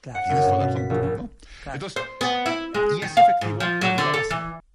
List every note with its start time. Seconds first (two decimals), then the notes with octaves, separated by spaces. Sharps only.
0.15 F#5
0.29 F#1
0.44 G2
0.60 B2
0.77 B6
0.90 A#1
1.03 A#1
1.96 C5
2.21 B3
2.46 E4
2.74 G#3
3.02 D#3
3.17 F5
3.41 G#2
3.60 F3
3.81 F#3
3.98 D3
4.14 A4
4.30 E3